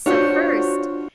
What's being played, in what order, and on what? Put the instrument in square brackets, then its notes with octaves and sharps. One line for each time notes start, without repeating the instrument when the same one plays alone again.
[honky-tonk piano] D4 F4 F#4 [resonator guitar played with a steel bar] C5 C#5